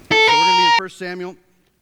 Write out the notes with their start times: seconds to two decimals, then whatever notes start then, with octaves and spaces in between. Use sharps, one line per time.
0.12 A4
0.28 A#4